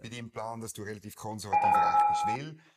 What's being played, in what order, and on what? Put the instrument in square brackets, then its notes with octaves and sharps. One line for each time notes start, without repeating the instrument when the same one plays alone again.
[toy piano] G#5
A5
E6
G#5